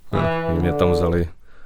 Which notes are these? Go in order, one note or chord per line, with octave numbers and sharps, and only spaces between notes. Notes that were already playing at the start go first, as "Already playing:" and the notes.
E3
D3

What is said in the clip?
Jo. Oni mě tam vzali,